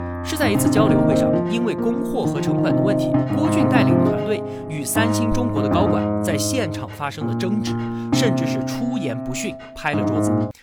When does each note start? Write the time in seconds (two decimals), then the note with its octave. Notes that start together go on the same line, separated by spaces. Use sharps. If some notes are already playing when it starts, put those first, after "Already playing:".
Already playing: F2
0.43 G#2
0.55 C3
0.66 C3
0.77 D#3
0.89 A#3
1.12 C4
1.33 F3
1.78 A#3
2.25 D#3
2.35 F3
2.47 D#3
2.58 D#3
2.70 C3
3.14 C3
3.30 G#2
3.45 G#2
3.60 C3
3.75 C3
3.89 F3
4.05 G#3
4.96 G#2
5.56 G#2
5.71 F2
5.82 F2
5.86 G#2
6.31 G#2
7.21 A#2
7.67 A#2
8.13 C3
9.93 G#2
10.04 G#2
10.16 G#2
10.27 A#2